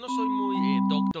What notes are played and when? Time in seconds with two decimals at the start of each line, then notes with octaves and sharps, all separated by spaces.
0.08 C4 B5
0.55 G3